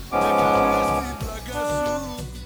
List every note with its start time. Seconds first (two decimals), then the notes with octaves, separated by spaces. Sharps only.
0.12 G#2 F3 G#3 B3 C#4 D6
1.53 D4